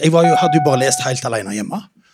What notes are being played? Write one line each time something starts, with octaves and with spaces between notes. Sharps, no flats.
F#5